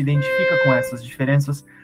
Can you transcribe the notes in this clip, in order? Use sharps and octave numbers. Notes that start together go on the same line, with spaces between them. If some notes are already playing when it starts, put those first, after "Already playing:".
C5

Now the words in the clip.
identifica com essas diferenças